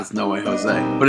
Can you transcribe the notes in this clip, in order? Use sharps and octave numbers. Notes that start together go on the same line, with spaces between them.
D#4
B3 D4 D#5
B2 G3 C4 D#4 A#4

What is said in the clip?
it's No Way Jose. But